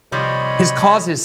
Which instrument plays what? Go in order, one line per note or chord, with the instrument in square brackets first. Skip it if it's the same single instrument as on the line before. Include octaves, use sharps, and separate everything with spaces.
[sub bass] C3 [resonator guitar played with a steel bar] D#3 F3 G3 [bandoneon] C#5 D#5 B5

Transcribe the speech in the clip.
His cause is